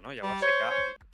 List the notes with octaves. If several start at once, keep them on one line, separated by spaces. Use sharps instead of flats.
G3
C5 C#5
C#5